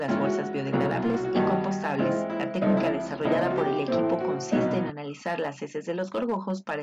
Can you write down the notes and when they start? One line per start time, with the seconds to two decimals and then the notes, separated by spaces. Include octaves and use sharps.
0.08 G#2 E3 G#3 C#4 F4
0.24 F#4
0.71 C2 B2 F#3 A3
1.03 F4
1.14 F#4
1.24 F#4
1.35 G2 D#3 G3 B3 D#4 F#4
1.98 G#2 E3 G#3 C4 D#4 F4
2.30 E4
2.62 C#2 C3 F3 A3 D#4
2.77 E4
3.25 C#2 C3 F3 A#3 D#4 E4
3.41 F4
3.50 F#4
3.57 G4
3.88 A2 E3 A3 C4
4.20 F#4
4.52 C2 B2 F#3 B3 D#4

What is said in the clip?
las bolsas biodegradables y compostables. La técnica desarrollada por el equipo consiste en analizar las heces de los gorgojos para